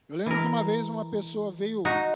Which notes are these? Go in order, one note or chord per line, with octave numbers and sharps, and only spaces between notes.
E3 A#4
D#4 F#4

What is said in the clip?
Eu lembro que uma vez uma pessoa veio